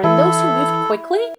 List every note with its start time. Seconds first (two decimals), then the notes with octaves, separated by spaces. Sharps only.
0.04 E3 E4 A4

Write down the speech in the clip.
And those who moved quickly